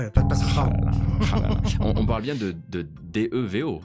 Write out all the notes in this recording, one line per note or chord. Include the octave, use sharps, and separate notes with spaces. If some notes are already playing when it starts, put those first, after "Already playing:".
D#1 G2 C#3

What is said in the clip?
Pas, pas Ah là là, on, on parle bien de, de DEVO.